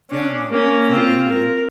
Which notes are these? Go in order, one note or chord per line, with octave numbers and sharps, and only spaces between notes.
C#4 D4
A#3 C#4
C4 F4
A#4